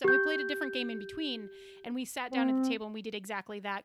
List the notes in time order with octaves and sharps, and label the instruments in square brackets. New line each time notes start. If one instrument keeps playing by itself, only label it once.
[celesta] G4 G6
[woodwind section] C4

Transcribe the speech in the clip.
And we played a different game in between. And we sat down at the table and we did exactly that.